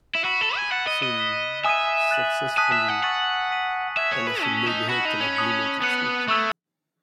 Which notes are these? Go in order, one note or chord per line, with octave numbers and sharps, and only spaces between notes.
E4
F#4 B5 E6 B6 D#7 F#7
A4
G#5
F#5 F#6 A6 C#7 E7
D#5
D#5
F#6 B6 E7
E5 G#5 D#6 G#6 D#7
F#6 A6 D#7 F#7
G#5 A5 D#6 F#6 B6
E5
F#5
F#5 C#6 E6 A6 D#7 F#7
F#6 B6 D#7 F#7
E5 E6 G#6 B6 E7
C#5
B4
C#4 A5 E6 B6
D#4
F#4 B5 F#6 B6 F#7
D#4
C#4
A5 D#6 F#6 C#7 F#7
B3 F#6 C#7 F#7
A3 C#6 E6 G#6